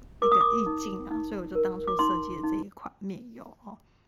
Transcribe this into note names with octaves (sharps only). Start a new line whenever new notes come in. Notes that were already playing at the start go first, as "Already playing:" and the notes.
A#4 D6
D#6
D6
D#4
D#4
A#4
D6
D#4 C6
D#4